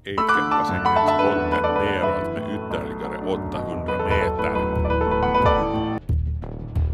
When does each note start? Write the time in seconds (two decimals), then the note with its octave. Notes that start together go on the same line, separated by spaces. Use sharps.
0.18 A3 B5 E6
0.29 D6 F#6
0.35 D3
0.51 D4 A5 D6
0.69 F#2
0.85 A3 F#5 B5
0.96 E5 A5
1.03 D3
1.08 E5 A5
1.19 D4 B4
1.36 E2
1.52 A3 B4
1.64 A4 D5
1.69 D3
1.76 B4
1.86 D4 B4
2.03 F#2 B4 E5
2.20 E3
2.36 A2
2.53 A3
2.71 B1
2.87 A3
3.04 F#3
3.21 D4
3.37 F#2
3.54 B2
3.72 E2
3.88 F#3 B4
3.99 A4
4.05 F#1
4.11 B4
4.21 F#3 A4
4.39 A2 B4
4.55 B1 B4
4.72 B1
4.85 D5
4.89 E3 B4
5.01 A4
5.06 A2
5.11 B4
5.23 B3 F#5 B5
5.34 B4
5.40 A1
5.45 A4 D5
5.57 E3
5.73 A2